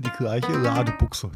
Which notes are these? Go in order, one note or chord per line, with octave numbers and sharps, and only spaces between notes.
F4
B3
C4
C#4
D4
D#4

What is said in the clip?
die gleiche Ladebuchse,